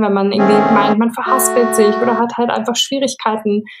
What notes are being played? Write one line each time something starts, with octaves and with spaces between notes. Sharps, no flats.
D#3 A3 C4 C#4 G#4
A3 F#4